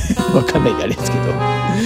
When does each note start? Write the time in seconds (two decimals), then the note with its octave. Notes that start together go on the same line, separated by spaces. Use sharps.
0.17 B3 F4 F#4
0.50 C4 D#4
0.98 B1 G3 A#3 G4
1.37 C4 G#4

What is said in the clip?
わかんないであれですけど